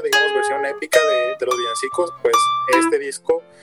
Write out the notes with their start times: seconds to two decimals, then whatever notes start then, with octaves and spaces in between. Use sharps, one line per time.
0.13 G#4
0.93 D#5
1.51 D6
2.33 D6
2.73 E4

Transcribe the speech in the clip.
digamos versión épica de, de, los villancicos, pues este disco,